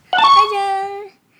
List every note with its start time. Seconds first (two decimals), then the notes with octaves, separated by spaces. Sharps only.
0.13 F#5
0.18 A5
0.24 C#6